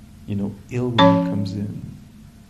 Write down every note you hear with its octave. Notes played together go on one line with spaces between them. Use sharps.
F3 C#4 C#5 B5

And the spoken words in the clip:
you know, ill will comes in,